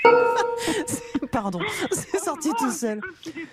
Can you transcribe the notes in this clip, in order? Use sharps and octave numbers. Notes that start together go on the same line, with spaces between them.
A#4 B4 A#5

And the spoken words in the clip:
Pardon, c'est sorti tout seul.